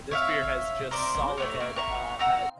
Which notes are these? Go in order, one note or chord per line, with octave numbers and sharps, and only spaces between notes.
C#5 E5 F5
A#4 C5 D5
A3 B3 C#5
A#3
E5 A#5 C#6
F#5 A#5 E6